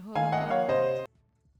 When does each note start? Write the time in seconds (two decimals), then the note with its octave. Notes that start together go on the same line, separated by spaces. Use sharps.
0.15 D#3 F5 G#5
0.32 D#5 F#5
0.41 A#3
0.50 C#5 F5
0.68 C3 C5 D#5